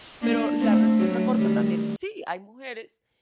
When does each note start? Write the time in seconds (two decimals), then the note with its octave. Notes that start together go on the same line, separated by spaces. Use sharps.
0.21 A#3 D4
0.60 A3 C4
0.99 F#3 A3
1.37 D#3 G3